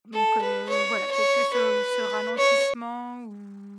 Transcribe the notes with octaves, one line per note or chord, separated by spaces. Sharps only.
A4
B4
C#5
C#5
B4
C#5